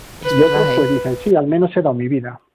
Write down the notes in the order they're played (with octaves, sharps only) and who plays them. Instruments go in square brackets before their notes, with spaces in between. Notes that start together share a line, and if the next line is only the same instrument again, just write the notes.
[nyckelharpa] B4